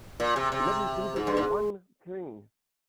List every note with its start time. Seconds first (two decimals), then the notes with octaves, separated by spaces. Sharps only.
0.20 A#2
0.36 C3
0.52 C3
1.16 G#2
1.27 G2
1.37 G#2